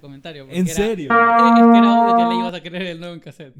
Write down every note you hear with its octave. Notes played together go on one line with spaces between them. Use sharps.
A#3